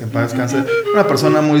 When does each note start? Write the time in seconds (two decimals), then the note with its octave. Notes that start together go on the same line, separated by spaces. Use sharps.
0.12 C#4
0.31 C4
0.48 C#4
0.67 A#4
0.85 G#4
1.03 G#4
1.20 F#4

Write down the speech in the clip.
en paz descanse, una persona muy